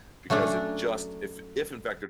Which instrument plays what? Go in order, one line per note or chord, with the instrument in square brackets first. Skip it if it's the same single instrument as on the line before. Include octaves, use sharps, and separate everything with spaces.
[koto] F#3 A3 C#4 D4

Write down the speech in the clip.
because it just if if in fact they're